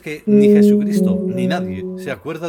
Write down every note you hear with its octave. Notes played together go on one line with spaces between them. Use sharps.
G#3
F#3
F#3